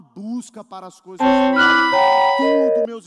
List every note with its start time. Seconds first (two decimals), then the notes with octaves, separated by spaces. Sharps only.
1.20 C4 C#5 A5
1.56 E4 B5 D6 F6 F#6 F#7
1.92 C#5 F#5 G5 A#5
2.42 A#4 D#5